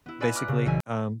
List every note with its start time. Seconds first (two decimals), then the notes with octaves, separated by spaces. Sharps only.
0.06 B3 E4
0.20 F4 B4 D5 E5 G#5 B5
0.35 A#5 D6 F6 F#6 B6
0.48 A#2 C#3
0.66 B1 E3 E5 G#5 B6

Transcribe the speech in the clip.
basically. Um,